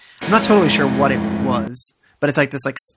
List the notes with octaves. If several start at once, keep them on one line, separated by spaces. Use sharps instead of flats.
F2 A2 G#3 A#4 C#5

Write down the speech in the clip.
I'm not totally sure what it was, but it's like this like